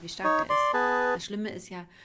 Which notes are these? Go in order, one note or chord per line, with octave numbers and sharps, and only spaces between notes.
D#4 C#5
D5 C6
B3 G#4 B4 A5